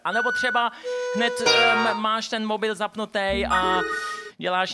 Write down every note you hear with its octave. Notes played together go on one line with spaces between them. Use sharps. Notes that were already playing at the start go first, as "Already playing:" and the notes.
F#6
B4
B2 A#4
A#5
C2 A#3
F5 F#5 A5 D#6 F#6 A#6
E4 F#4 G#4
G#4 A4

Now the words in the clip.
A nebo třeba hned um, máš ten mobil zapnutý a děláš